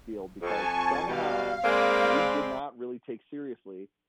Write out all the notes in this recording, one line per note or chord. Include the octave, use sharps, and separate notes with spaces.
F2 G#5 A5 C#6
B2 G3 F5
G#3 A#3 C4 D5 B5